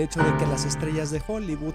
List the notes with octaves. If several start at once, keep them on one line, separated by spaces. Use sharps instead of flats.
D2 C3 A#4 F#6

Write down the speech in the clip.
hecho de que las estrellas de Hollywood